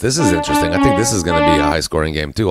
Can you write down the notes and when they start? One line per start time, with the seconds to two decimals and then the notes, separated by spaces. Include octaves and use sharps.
0.19 D4
0.47 D4
0.76 C#4
1.31 D4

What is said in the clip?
This is interesting. I think this is going to be a high scoring game too.